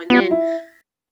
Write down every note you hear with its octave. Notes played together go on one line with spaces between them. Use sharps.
B3 F4
E4